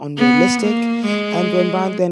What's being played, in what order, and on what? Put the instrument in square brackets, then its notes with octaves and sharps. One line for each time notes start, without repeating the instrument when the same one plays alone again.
[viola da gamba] B3
A#3
G#3